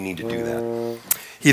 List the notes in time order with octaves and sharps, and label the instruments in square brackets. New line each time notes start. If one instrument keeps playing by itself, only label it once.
[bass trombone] A#2